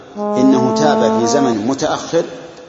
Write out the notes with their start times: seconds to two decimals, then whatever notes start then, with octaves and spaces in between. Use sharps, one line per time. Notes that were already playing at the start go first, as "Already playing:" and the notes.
0.17 G#3
0.51 A3
1.21 A#3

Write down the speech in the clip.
إنه تاب في زمن متأخر